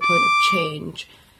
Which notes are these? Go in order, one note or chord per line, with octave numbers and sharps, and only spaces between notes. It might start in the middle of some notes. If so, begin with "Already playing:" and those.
D6